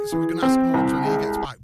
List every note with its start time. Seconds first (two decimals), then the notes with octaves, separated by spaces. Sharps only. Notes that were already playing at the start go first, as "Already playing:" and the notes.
Already playing: G#4
0.12 E3
0.42 C4
0.74 C2
1.04 G#3